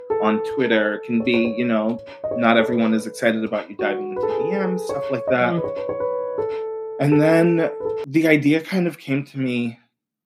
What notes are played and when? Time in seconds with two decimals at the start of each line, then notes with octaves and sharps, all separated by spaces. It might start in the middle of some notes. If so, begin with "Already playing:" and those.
Already playing: B4
0.10 A4
1.20 C#5
1.34 C#5
1.45 C#5
2.24 D#5
2.31 C#5
2.59 A4
2.69 B4
3.79 F#4
4.16 B4
4.23 A4
4.30 G#4
4.38 A4
4.89 C#5
5.27 D#5
5.57 B4
5.64 C#5
5.76 B4
5.89 C#5
6.00 B4
6.38 A4
7.12 A4
7.80 B4
7.85 A4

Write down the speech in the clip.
on Twitter. It can be, you know, not everyone is excited about you diving into DMs, stuff like that. Mhm. And then the idea kind of came to me